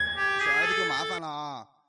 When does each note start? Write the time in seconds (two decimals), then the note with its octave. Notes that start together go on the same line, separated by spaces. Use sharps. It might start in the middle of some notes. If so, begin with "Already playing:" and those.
Already playing: G#6
0.17 G4
0.40 G#4
0.65 A4
0.89 A4